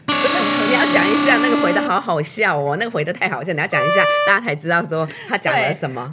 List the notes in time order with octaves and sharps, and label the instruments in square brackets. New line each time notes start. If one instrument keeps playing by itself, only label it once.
[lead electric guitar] D4 C#5
[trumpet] D5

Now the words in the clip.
不是可以你要讲一下那个回的好好笑哦，那个回的太好笑，你要讲一下，大家才知道说他讲了什么。